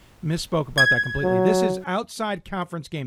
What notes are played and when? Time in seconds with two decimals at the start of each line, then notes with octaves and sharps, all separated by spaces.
0.78 G#6
1.23 F#3